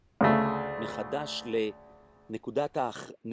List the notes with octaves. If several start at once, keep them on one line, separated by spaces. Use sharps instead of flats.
D2 C#3 A3